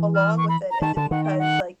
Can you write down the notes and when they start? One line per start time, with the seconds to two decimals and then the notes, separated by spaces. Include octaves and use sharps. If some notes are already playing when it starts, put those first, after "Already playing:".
Already playing: E3
0.15 F6
0.37 C#6
0.49 B5
0.71 A#5
0.81 D#3 A5
0.96 D3 A5
1.11 D#3 F#5
1.24 G5
1.38 F#5